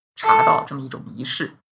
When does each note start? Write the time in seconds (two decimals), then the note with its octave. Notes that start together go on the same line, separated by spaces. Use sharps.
0.24 A4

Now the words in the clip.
茶道这么一种仪式。